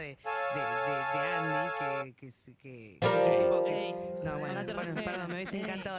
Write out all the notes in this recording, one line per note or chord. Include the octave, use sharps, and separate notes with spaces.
A4 C#5 F5 G#5 A5
F3 G3 A#4